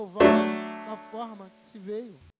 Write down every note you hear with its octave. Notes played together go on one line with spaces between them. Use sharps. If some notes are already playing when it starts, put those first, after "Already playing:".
F#3 A3 D4